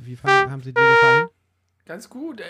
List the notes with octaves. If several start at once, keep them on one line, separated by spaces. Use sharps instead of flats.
G4
A#4